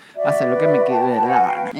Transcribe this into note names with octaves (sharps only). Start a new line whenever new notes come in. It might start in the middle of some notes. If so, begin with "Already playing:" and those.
F#4 D5 E5
B4
F#4
B4 G5 A5
G5 A5
F#4
F#5 G#5
B4
F5 G5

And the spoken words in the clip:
hacer lo que me diera la gana.